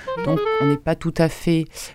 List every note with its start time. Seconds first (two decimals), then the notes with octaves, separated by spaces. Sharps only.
0.08 C5
0.17 A#4
0.27 C#4
0.36 G#4
0.46 A4